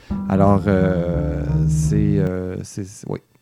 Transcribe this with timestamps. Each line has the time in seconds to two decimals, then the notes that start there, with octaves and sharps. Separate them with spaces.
0.10 E2 G3
0.36 E3
0.45 D#2 F3
0.79 D#2 E3
1.13 C#2 D3
1.48 C#2 D#3
1.83 D2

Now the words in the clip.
Alors, euh, c'est, euh, c'est- Oui,